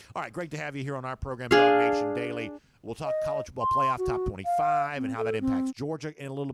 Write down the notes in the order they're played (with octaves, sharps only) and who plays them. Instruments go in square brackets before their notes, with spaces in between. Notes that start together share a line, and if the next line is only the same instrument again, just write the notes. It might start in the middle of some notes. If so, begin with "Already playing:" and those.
[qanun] D4 G#4 F5
[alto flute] D#5
C6
F#4
F5
C4
A4
C4